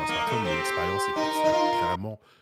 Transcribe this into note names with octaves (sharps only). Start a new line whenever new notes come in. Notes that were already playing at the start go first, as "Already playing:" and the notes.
Already playing: D#4
A#3
A3
C4 G4
D#4 A#4
D#4
F4